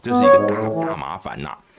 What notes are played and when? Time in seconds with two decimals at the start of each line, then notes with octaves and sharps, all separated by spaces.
0.09 B3
0.23 C#5
0.36 G#2
0.53 A2
0.74 E3